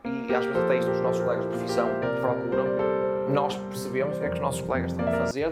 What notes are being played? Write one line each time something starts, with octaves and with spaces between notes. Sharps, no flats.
A#3
A#3 G4 A#4
F3 A4 C5
A#2
G4 A#4
F3 A4 C5
G4 A#4
F3
E4 G4
A#2 F4
G4 A#4
A#2
C5 E5
C3 A#4 D5
C3
G3 C5
D5
G3 A4 C5
C4
G3
G3
C3
E3 D5
C5
F2 A#4 D5
C3
F2
A#3 D5
E5
A#4 D5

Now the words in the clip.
e às vezes até isto que os nossos colegas de profissão procuram, nós percebemos o que é que os nossos colegas estão a fazer,